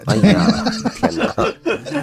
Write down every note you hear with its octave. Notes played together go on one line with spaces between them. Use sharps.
G#3
C#4
D4
F3
A3